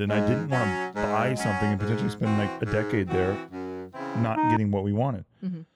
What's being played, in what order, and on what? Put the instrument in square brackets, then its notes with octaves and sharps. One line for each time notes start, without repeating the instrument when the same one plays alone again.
[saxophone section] G#2 [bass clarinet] G#3
[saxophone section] F#3 C#4
[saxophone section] G#2 [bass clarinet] G#3
[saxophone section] F#3 C#4
G#2
E3 C4 F#4
G#2
E3 C4 F#4
F#2
C#3 E3 C4 E4
[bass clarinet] D#4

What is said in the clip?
And I didn't want to buy something and potentially spend like a decade there, not getting what we wanted.